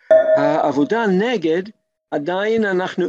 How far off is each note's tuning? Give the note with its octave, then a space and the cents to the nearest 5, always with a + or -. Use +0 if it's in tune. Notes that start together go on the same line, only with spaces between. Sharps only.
D#5 +25